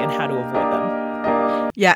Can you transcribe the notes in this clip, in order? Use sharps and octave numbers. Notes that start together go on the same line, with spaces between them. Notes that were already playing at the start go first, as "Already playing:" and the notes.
Already playing: A#3 D4 G4 A#4 D#5
A#3 D4 G4 A#4 D#5
A#3 D4 G4 A#4 D#5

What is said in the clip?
and how to avoid them. Yeah,